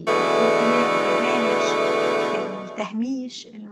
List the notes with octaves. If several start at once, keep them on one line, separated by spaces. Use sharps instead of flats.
B2 D3 E3 G#3 A3